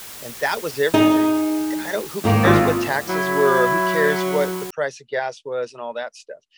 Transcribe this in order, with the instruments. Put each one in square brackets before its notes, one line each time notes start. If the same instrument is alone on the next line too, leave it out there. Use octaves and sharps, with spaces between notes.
[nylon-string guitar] D#4 G#4
G#2 D#3 A#3
[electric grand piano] G#1 F4
[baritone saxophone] F#3 [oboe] E4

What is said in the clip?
and that was everything. Mm. I don't. Who cares what taxes were? who cares what the price of gas was, and all that stuff.